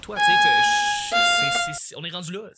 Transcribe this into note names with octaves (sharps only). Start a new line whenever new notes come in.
G#5
F5